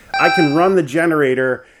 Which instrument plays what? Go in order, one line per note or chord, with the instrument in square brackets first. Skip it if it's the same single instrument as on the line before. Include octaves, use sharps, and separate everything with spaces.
[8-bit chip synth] G5
E6
G5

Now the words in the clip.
I can run the generator